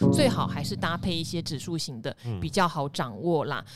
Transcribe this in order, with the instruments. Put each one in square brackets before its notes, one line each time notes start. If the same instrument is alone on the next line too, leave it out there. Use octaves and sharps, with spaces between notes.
[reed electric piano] F#2 A#2 C#3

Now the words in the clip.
最好还是搭配一些指数型的，比较好掌握啦。